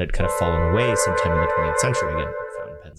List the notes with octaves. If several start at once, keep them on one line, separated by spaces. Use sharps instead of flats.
A4 B4 C5 D5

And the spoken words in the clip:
had kind of fallen away sometime in the 20th century again like fountain pens